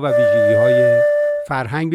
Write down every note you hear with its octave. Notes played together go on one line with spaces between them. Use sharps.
D5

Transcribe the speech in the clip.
و ویژگی های فرهنگ